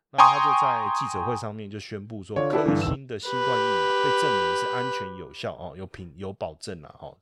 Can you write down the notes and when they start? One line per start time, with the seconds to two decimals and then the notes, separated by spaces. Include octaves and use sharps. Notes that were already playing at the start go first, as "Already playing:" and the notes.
0.18 G5 G#5 A#5 C6 C#6 D#6
2.36 D3 F4 C#5 D5
2.52 D4 E4 G4 A4 B4 D5
2.66 G2 D3 E3
2.82 F1 D#3 E6 E7
3.27 G4 B4